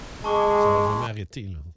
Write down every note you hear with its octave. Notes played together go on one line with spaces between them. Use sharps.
G#3 A5 C#6 D6